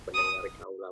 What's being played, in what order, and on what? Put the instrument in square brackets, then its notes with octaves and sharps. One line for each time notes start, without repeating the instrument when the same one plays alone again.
[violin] D#6